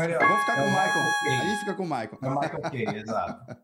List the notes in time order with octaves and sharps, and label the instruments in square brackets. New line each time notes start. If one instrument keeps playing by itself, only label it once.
[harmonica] G#5 [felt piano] C#6 G#6 C7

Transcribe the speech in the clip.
vamos ficar é com o Michael. Michael a gente fica com o Michael. É o Michael Kay, exato.